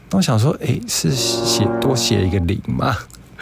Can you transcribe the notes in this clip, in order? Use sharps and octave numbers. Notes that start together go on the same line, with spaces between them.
F#2 A#2